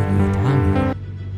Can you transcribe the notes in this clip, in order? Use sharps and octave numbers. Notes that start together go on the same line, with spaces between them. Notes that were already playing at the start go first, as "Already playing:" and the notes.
Already playing: G2 D3
G3
D3
C4